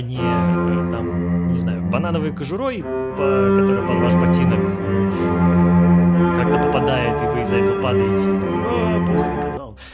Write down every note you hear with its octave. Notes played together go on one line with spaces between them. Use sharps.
F2 F3
F2
G2
C3
G2 G3
F2 F3
G2 G3
G2 G3
F2 F3
F2 F3
D2 D3
D2 D3
G2 G3
G2 G3
F2 F3
D2 D3